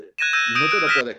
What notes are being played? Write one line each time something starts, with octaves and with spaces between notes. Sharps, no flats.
F#6 G#6 A#6 D#7 E7
E6 G6 G#6 A#6 D#7
D#6 G6 D7 D#7
F#6 D7
F6 F#6 A#6 B6 E7